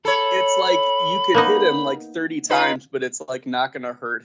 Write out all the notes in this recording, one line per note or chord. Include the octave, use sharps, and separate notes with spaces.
A4 C#5 B5
A#3 B3 D#4
D#4 F4 B4